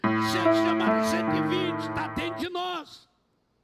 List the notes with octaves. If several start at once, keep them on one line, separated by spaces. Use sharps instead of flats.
A2
E4
A3
D#3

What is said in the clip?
sendo chamada 120, está dentro de nós.